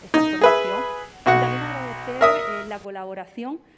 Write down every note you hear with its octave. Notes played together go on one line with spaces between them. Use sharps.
D#4
G#4 B4 E5
B1 F#4 F#5
A#4 E5 D#6